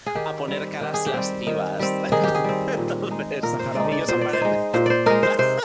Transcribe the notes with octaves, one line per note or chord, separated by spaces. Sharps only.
G#4
D#3 G4
G3 C4
D#3 G4
G#4
G4
G3 C4
D#3
G3 C4
D#3 G#4
G4
G#4
G3 C4
A#2
G#3 D#4
A#2 A#4
C5
G#3 D#4 D5
D5
A#2 C5
D5
C5
G#3 D#4
A#2 C5
C5 D5
G#3 D#4 A#4
C5
C3 C5